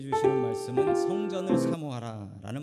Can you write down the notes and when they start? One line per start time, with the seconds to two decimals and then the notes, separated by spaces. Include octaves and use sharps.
0.12 A4
0.24 G4
0.77 G4
0.87 F4
1.49 C3 E3 A3 C4